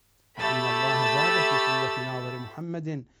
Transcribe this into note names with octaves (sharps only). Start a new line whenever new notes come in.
A3 G4 B5 E6 A6